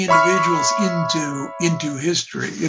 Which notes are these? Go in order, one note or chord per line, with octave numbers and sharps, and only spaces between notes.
C#5 E5 B5 C#6 F6